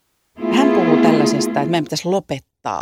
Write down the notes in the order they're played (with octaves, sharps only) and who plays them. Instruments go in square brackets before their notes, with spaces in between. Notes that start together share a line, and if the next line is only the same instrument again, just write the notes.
[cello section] A3 B3 E4 F4 G#4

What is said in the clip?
hän puhuu tällaisesta, että meidän pitäisi lopettaa